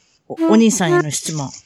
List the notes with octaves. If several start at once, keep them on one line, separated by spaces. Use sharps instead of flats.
E4
F4